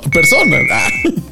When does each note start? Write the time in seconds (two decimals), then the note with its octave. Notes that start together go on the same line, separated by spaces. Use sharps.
0.13 C#7
0.53 C7
0.66 D7
0.79 E7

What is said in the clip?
Personas.